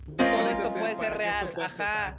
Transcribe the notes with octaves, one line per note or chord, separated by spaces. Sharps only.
G#3 C4 C#4 F4 A#4 D#5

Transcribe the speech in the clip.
todo esto puede ser real. Ajá.